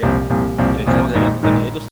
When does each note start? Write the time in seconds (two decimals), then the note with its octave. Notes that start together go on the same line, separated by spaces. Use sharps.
0.03 C2 A#2 F3 C4
0.30 C2 A#2 F3 C4
0.58 C2 A#2 F3 C4
0.87 C2 A#2 F3 C4
1.15 A#1 G#2 D#3
1.43 A#1 G#2 D#3